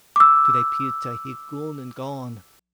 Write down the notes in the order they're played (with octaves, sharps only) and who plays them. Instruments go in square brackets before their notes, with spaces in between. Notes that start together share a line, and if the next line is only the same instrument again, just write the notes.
[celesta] D6 E6